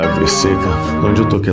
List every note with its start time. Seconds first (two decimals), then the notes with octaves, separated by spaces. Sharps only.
0.03 G3 C#5
0.23 C#3
0.44 D#2
0.66 D#3
0.85 D#2
1.06 D#2